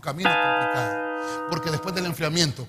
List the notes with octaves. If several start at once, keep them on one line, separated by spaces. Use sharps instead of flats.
D#4 B4 F5 G#5 A5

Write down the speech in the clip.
camino complicado, porque después del enfriamiento